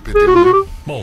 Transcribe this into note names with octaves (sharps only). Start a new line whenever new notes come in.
G#4
F#4
F4
F#4
G4